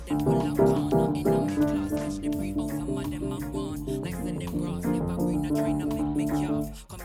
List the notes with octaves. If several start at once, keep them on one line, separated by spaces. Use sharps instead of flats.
D2
C3 E3 G3 A#3
D2
C3 E3 G3 A#3
D2
C3 E3 G3 A#3
D2
C3 E3 G3 A#3
G2
D3 A3 D4
G2
D3 A3 D4
G2
D3 A3 D4
G2
D3 A3 D4
D2
C3 G3 D4
D2
C3 G3 D4
D2
C3 G3 D4
D2
C3 G3 D4
F2
D3 F3 A#3
F2
D3 F3 A#3
F2
D3 F3 A#3
F2
D3 F3 A#3
D2
D3 A3
D2
D3 A3
D2
D3 A3
D2
D3 A3